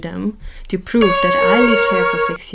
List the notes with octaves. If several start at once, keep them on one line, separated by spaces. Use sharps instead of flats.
C#5
A#4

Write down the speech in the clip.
them to prove that I lived here for six